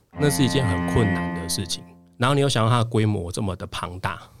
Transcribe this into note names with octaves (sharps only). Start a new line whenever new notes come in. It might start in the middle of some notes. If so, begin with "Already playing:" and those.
F2 F3